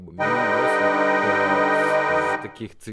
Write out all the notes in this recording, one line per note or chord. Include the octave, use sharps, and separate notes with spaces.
D3 G3 D#4 B4 D#5 G5